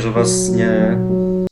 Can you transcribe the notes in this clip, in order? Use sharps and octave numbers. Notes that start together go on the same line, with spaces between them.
F#3
F#3
F#3
F#3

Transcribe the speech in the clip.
że Was nie,